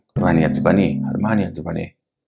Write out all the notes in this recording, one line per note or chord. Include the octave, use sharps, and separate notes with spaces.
C#3 G#3 B3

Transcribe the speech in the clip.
ואני עצבני, על מה אני עצבני?